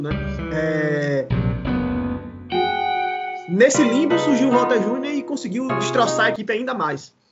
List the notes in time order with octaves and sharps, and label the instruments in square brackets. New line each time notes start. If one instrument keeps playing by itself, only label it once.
[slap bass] C#2 G3
E3
A#1 C3 F#3
F#1 D2 B3
[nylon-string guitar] F#4 G#4 [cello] F#5 [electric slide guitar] G5
[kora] G3 F4 B4
C#3 D#4 A4 B4
B3 D#4 F4
C3 F4 G#4 C#5
D#4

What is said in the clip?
né? É... Nesse limbo surgiu o Walter Júnior e conseguiu destroçar a equipe ainda mais.